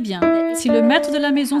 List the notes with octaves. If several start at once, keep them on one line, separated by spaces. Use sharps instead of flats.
E4
D4